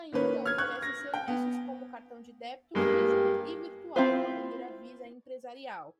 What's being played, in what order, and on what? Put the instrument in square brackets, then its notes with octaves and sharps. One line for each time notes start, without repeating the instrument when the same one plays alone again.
[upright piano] D#3 A#3 C#4 B4 C#5
F6 G#6
C#6 F#6 G#6
A#6
G5
B3
[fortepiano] G2 G#3 A#3 [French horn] G4
[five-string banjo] C4 E4 F4 C5